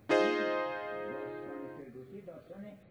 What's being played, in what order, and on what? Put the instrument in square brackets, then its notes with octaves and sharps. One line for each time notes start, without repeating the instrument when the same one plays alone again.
[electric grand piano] D#4 F4 G#4 C5 D#5